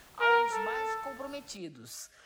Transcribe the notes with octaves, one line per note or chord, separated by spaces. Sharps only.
A#4
A4